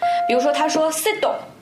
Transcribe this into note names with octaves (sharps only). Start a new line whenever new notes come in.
F5